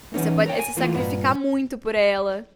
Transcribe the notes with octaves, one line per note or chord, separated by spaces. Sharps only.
E3 B3 C#4 D#4
A#4 C#5 G5
G#5
E3 A3 A#3 F4
G2 A#2 B3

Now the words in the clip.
Você pode se sacrificar muito por ela.